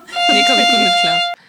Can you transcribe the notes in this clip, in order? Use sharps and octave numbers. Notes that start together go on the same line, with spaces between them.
F5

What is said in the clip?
nee, komme ich gut mit klar.